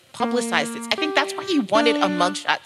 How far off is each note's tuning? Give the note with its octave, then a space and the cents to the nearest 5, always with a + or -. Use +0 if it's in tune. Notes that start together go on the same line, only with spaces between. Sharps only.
A#3 -10
G4 -10
D4 +0